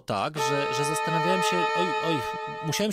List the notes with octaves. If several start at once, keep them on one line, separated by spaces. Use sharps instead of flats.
A4 D#5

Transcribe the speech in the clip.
tak, że, że zastanawiałem się, oj, oj, musiałem